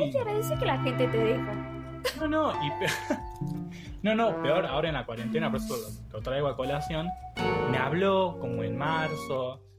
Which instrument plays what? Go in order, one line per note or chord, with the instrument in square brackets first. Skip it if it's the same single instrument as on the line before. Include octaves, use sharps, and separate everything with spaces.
[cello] C3 E4
[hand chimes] D6
[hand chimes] F4 F#5 [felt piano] A5
[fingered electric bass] D3 F3
[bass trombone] E3
[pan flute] A3
[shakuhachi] F#5
[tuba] G#1 [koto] F#3 F#5 [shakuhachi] A#3 [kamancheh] F#4 A4
[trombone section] F3 C#4 [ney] A#4
[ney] A#3 [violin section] C#6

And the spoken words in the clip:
hay que agradecer que la gente te deja. No, no, y pe- no, no, peor ahora en la cuarentena, por eso lo, lo traigo a colación. Me habló como en marzo.